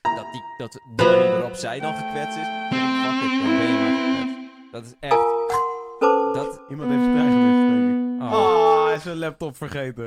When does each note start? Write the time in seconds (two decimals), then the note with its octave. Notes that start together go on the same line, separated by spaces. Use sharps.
0.05 A#5
0.99 F3 F#3 B4 B5
1.79 A3 G5
2.73 C4
3.44 E4 B4
5.11 F4 A#4 F5 G#5 A#5 D#6
5.50 F#5 C6
6.01 C#4 A4 B4 C5 A5 D6
6.83 B3
8.29 A4